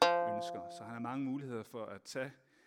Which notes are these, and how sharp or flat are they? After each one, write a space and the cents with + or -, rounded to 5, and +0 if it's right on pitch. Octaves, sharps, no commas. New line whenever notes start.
F3 -20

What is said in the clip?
ønsker. Så han har mange muligheder for at tage